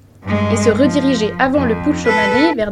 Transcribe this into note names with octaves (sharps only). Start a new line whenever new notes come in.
G2 G#3
F3
F2
A4 B4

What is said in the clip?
et se rediriger avant le putsch au Mali vers